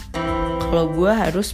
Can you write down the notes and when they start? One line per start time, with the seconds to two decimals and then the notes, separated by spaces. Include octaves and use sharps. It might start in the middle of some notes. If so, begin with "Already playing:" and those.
0.14 E3 C4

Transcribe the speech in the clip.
kalau gue harus